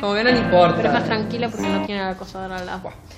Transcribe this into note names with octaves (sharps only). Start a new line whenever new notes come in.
A2 E3 F3 G3 C4 F4
G2 D#4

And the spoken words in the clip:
como que no le importa. Pero es más tranquila porque no tiene acosador al lado.